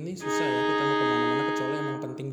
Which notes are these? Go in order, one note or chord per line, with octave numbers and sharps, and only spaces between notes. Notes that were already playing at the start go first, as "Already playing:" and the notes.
D#4 G#4